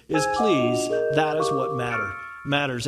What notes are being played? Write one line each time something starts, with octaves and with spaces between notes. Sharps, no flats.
G#4 C5 G#5 E6 G#6 D#7
D#5 F#5 D6
D4 F4 F#4 D#5 E7 F7
G#4 A#4 D#5 G6
E4 G4 A#4 F5 C#6 D6
C#6 E6 F6 A6 C#7 D7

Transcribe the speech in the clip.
is pleased, that is what matter, matters.